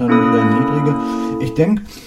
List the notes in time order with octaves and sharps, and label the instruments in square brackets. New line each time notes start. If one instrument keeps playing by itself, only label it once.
[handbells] A#3 C#4 E4 A4 B5 D#6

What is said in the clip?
dann wieder niedrige. Ich denke,